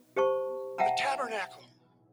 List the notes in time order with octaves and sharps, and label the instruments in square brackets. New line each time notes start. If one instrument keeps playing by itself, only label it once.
[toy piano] G4 C5 A5 C#6
E5 F#5 G5 A5 A#5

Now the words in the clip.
the tabernacle.